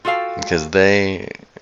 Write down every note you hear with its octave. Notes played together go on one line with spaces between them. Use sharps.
F4 F#4 A4 F5 G5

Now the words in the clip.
because they